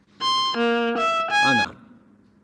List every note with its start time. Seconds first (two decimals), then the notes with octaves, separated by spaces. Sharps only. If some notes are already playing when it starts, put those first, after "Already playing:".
0.22 C6
0.57 A#3
0.98 E5
1.31 G#5